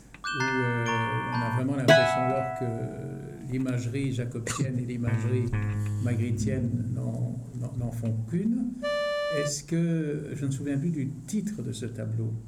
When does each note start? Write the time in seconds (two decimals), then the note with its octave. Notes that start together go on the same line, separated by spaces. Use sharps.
0.24 D6 F#6 G6 E7 G7
0.40 A#5 F#6 A6 C7
0.86 A#5 C#6 A6 D7 G7
1.32 A5 B5 G6
1.88 E5 F#5 G#5 B5
5.07 A2
5.53 G#2
8.83 D5